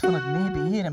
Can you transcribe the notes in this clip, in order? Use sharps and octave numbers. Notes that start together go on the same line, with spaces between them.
F#4